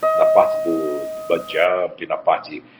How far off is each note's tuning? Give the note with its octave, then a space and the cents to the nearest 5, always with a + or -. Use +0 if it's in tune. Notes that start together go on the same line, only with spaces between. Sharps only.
D#5 +20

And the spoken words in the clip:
na parte do, do bungee jump, na parte